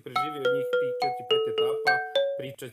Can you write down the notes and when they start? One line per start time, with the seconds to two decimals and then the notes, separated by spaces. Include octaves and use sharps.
0.16 F#5 E6
0.45 B4
0.73 B4
1.02 F#5
1.31 A4
1.58 A4
1.87 F#5 G6
2.16 C#5